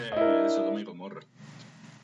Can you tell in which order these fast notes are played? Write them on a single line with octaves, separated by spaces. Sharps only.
D#5 E4 A#4 D4